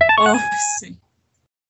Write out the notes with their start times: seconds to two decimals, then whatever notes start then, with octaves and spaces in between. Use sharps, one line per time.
0.01 E5
0.09 A5
0.18 C#6
0.26 F#5
0.34 G#5